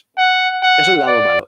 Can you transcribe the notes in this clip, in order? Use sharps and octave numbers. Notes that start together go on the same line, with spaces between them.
F#5
F#5
D5